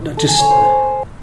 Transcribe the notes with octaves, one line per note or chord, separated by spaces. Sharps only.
A4
G#5
C#5
C5